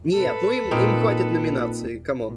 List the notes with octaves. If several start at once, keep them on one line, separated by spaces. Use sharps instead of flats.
A4 B4
A#2 C4 D#4